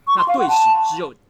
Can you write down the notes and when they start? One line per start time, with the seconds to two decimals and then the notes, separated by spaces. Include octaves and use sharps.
0.08 C#6
0.18 C6
0.28 F5
0.39 F#5
0.49 A5